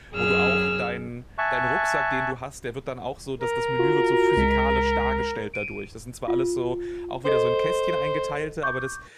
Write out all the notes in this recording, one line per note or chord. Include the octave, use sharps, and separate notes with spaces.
F#2 G#4 E6 F6
E5 G#5 A5 C#6 F#6
A#4
F4 F#4
C#2 G#3 B6
D7 D#7
F4
A4 C5 D#5
C#6 D6 G6